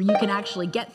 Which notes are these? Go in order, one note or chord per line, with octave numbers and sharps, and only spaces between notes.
D#5
G5
A#4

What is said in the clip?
you can actually get